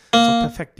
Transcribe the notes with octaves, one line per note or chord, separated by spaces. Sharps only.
A#3